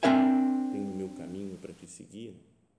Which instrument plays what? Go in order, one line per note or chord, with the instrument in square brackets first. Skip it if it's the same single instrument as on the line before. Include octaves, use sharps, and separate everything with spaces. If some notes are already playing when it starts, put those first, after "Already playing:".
[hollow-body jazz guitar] C4 D4 A#4 E5 G#5